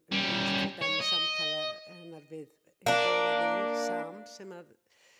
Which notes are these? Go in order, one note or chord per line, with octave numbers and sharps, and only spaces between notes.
G3 C#4
C#5
D#5
A#3 D4